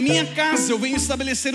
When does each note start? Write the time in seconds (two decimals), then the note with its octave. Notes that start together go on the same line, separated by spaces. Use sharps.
0.08 D3 B4 E5
0.52 C4 E4 B4 F#6 A#6 C#7
0.93 D#2 D4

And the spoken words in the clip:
minha casa eu venho estabelecer